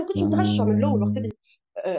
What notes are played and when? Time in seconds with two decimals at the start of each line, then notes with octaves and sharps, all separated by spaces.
0.15 G2
0.25 G#2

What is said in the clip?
ما كنتش متغشة من الأول وقت اللي